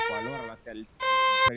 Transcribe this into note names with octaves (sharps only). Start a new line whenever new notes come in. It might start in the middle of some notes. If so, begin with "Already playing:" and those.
Already playing: A#4
C5